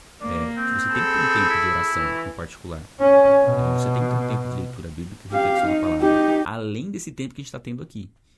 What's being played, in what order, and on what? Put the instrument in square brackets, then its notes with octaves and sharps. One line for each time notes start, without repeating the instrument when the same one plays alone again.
[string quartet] A#3 [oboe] D5
[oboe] C4
[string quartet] G#4 A4 B5
[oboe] E4
[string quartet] E3
[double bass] C#4
B2
[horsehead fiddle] G4 F5
D#4
D#4 G4